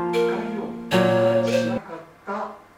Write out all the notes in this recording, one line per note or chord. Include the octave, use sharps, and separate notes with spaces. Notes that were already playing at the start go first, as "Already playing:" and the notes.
Already playing: F3 A#3 F4 C5
A#4
A#2 F#3 A#3 C#5
A#4
C5